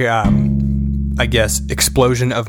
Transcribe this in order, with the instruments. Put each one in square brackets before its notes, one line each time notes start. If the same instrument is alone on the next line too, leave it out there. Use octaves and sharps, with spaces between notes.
[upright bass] C#2 E3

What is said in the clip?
um, I guess, explosion of